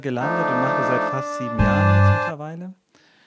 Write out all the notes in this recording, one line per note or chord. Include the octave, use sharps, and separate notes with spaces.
F3 A3 D4 D#4
G2 D4 C5 G#5 A5